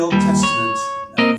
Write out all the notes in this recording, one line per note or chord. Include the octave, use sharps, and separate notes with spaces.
D#2 G3
C#5
A#3 C4 A#4 D#5